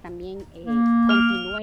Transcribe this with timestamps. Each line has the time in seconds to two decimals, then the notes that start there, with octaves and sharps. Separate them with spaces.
0.64 A#3
1.09 F6 F7